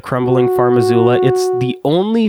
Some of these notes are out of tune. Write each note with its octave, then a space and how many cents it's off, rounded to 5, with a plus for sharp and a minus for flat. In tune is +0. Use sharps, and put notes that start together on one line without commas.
F#4 -10